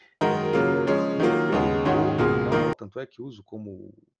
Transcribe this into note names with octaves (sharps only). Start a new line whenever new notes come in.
D#3 G#3 D#4 F#4 A#4
C#3 F#3 A#3 F4
F3 G#3 C#4 G#4
D#3 F#3 A#3 F4
D#2 C#3 G#3 B3
G#2 D#3 G#3 C#4 F#4
C#2 B2 A#3 F4 G#4
D#3 A#3 F4 A#4